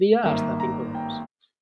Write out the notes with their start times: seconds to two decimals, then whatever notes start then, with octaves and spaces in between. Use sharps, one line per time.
0.24 G#1 G2 D#3 A#3 E5
0.60 A#5
0.95 G5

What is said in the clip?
día hasta cinco días.